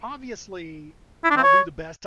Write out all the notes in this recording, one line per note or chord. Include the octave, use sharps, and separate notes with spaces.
E4
D4
C4
C#5